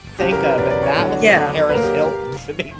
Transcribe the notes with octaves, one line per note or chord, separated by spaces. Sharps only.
E2 C#3 F#3 G4
A#4
B4
E2 C#3 F#3 D5
D5
C#5
D3 F#3 B3 D4
D3 F#3 B3 D4
B4
D3 F#3 A#3 A#4
G4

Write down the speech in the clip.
think of, and that looks Yeah. like Paris Hilton to me.